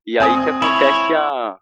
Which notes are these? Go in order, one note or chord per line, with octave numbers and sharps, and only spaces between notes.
C4 G#5 D#6
E4 C#5